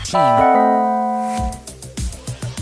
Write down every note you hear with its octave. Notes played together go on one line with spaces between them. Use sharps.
D5 E5 G5 B5 E6
C4 A4 D#5 F#5
A3 C5 F#5 B5 B6